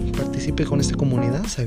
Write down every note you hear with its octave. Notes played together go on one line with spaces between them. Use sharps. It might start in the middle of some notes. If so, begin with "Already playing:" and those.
Already playing: A2 F3 G#3 B3 F4
C#4
A2 F3 G#3 B3
C#4